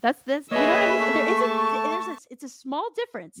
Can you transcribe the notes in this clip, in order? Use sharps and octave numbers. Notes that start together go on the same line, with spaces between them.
A#3 G#4 B4 C#5 D#5 E5
A3 C#6
A5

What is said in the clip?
That's this. You know what I mean? There is a there's a it's a small difference.